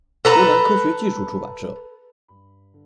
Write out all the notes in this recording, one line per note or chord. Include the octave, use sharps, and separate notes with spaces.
A4 B4 A#5